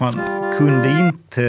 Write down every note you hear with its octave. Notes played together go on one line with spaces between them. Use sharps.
G3 F4
F4
F4
F5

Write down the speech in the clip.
Man kunde inte